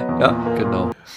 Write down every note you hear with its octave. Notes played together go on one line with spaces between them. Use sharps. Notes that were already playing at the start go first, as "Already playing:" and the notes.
Already playing: F#3 B3 D#5
E2
A#2
A#3
A#2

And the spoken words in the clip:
ja, genau.